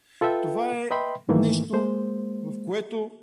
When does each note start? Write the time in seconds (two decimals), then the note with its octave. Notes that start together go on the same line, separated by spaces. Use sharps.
0.21 F4 A4 B4 E5 G5
0.90 B4 D#5 E5 G5 B5 C6
1.29 G#2 D#3 E3 A3 A#3
1.73 G#3 A#3 C5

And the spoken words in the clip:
Това е нещо, в което